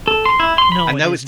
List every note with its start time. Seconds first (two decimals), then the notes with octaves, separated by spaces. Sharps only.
0.08 A4
0.26 C6
0.40 E4
0.58 C6
0.72 B5